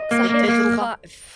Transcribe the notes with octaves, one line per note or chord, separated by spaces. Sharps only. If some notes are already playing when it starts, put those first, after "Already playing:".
Already playing: D#5
A#3
A#3
A#3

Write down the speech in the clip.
صحيح والتجربة خائف